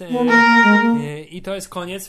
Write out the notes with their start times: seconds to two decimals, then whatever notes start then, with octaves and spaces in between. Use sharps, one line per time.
0.10 B3
0.28 A#3 A#4
0.45 A#3
0.63 G#3
0.81 A#3